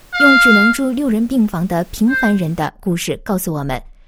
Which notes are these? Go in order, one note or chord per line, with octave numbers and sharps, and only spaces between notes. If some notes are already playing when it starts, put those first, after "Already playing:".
F5
C5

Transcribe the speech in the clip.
用只能住六人病房的平凡人的故事告诉我们，